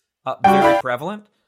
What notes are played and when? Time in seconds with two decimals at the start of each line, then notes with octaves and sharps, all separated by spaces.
0.44 G3 D4 F#4 G5
0.62 E4 D5 F5 B5